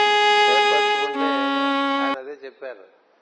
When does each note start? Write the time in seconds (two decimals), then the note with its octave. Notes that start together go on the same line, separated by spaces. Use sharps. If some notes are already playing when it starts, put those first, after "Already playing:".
Already playing: G#4
1.15 C#4